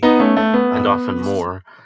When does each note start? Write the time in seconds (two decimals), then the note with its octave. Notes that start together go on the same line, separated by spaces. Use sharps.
0.03 B3 D#4
0.19 A3 C#4
0.37 A3
0.54 B3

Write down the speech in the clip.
usually. and Uh, often more